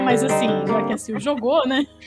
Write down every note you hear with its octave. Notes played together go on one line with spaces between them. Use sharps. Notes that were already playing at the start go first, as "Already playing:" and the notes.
Already playing: G3 C4
D3
G3 C4 D#4
D3
G3 A#3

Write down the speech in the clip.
Mas assim, já que a Sil jogou, né?